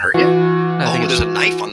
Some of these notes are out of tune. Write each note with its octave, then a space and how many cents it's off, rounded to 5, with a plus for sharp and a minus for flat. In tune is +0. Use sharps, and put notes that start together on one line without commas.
E3 +15 F#4 -30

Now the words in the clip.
hurt you. I think oh, there's a knife on